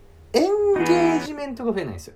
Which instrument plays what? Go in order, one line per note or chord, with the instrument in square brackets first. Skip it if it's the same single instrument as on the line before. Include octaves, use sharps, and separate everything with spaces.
[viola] E3 B3 [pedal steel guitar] D#4 F#4 G#4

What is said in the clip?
エンゲージメントが増えないんですよ。